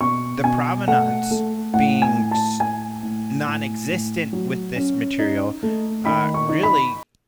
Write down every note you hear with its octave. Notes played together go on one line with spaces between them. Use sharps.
B2 C#6
B2 G#5
A3 F#5
A3
A2 F#5
G#5
A2
A5
A2 G#5
A2
A2
A2
F#3
C#4
D#4
A3
D#3 B5
C#6
D#4
B5